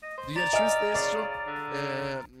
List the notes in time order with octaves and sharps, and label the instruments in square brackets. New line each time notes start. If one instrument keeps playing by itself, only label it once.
[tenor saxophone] D#5
C5
[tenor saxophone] D5 [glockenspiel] A#5 A6 F7
[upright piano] D#5 G#5 [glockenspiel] F6 D7
[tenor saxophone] C#3 [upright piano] D5
[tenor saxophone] D3